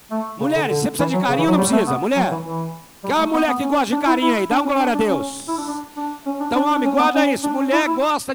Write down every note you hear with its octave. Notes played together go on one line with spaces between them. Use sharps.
A3
C#3
D3
D3
E3
F#3
C#3
E3
F#3
G3
A3
B3
F#3
E3
E3
G3
A3
B3
B3
C#4
D4
E4
E4
D4
C#4
D4
D4
C#4
E4
D4
D4
D4
C#4
D4
D4
D4
C#4
B3
C#4
D4
C#4
E4
E4